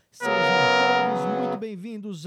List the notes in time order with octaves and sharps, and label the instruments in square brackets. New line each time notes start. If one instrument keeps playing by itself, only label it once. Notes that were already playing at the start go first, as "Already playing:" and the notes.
[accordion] C#3 F#3 B3 [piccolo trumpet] A#4